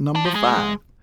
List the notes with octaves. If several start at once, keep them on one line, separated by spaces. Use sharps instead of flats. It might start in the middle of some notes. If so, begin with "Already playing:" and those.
D4
F3
G#3